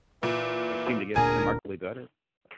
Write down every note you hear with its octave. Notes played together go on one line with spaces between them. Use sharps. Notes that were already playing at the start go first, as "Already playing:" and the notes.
A#2 E3
D1 A#2 D4 G#4 A#4 G#5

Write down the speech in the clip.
We seem to get remarkably better.